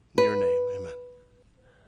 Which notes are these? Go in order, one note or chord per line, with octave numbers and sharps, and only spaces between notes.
B4